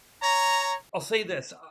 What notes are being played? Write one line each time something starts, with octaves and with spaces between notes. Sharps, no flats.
C#5 A#5